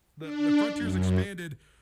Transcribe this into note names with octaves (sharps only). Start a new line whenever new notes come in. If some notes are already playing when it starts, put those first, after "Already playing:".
D4
F#2